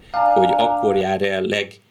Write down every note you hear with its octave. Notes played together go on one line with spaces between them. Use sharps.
D4 F5 G#5 A#5